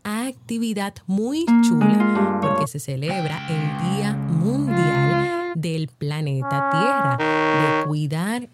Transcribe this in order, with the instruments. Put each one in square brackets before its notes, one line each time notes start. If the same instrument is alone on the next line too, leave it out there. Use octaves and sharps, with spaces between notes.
[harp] A#3
G#3
F4
G2
C#5
[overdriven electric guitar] C#2 G5
[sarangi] F4
[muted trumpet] C#4
[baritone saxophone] D#3 [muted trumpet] C#5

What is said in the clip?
actividad muy chula porque se celebra el Día Mundial del Planeta Tierra, de cuidar